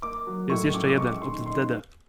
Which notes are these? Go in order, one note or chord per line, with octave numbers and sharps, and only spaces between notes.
A#3 D6
F#3
A2 C#6
C#4 D6
D6
G#3 C#6
D#3 C6
G#2 C6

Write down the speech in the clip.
Jest jeszcze jeden od DD.